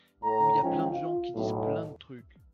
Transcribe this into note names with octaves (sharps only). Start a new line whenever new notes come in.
A2 A3 C#5 A#5
G#2 F3 C#4 F4 G5
F4
B1 A2